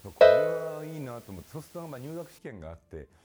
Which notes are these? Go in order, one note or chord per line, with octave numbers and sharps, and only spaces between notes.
A4 B4 C5 D#5 E5